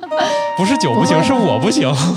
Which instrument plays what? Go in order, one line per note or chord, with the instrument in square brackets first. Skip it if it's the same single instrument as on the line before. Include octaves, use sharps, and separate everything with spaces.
[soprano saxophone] D#5 [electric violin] A#5
[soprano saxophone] D5
D#4
C4
C4